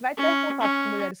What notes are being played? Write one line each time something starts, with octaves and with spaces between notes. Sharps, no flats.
C#4
C#4